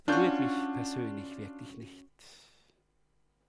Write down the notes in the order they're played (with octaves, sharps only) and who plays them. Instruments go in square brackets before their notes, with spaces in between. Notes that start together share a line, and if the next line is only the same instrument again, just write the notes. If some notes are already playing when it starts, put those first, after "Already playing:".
[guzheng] C#4 F#4 [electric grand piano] D4 F4 G6